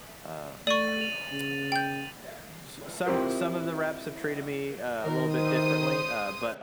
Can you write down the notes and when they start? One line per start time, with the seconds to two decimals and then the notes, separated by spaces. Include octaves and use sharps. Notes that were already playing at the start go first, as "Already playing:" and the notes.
0.67 A3 D5 C#6 A6 D#7 F#7
1.01 F7
1.32 C#3
1.72 G5 G6
3.06 C4 E4 F4 G4 A#4 C5
5.04 D#3 A#4
5.34 C5 D#6